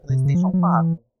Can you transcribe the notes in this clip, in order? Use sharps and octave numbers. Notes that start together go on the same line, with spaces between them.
C3
C#3
F3
F#3
F#3
F3
E3